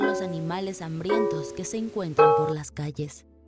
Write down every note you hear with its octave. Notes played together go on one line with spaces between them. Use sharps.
C#4 F#4 C#5
C#4 F4 G#4 C#5
A#4 C#5 G#5 C#6